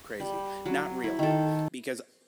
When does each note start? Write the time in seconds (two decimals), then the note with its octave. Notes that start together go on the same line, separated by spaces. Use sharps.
0.20 G3
0.66 F#3
1.04 E4
1.19 D#3 A4